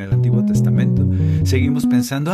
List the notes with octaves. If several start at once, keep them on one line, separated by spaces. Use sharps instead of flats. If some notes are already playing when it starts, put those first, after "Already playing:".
B2
G#3
B2
F#3
F#2
D#3
F#2
B3
B3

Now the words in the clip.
el Antiguo Testamento, seguimos pensando,